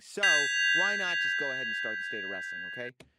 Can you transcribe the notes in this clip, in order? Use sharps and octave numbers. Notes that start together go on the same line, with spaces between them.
G6 G#6 B6 F7